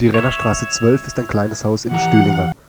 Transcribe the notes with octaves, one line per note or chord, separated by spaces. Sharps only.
C#5 E5
E3 G4 F#5 A#5